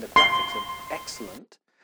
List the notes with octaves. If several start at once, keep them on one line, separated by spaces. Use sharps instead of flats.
C6